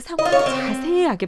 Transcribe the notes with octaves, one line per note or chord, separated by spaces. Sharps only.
D#5
F4
C#5
A#4
C4